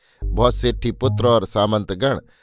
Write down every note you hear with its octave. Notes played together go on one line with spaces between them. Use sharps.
G1
G#2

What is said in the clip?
बहुत सेठी पुत्र और सामंतगण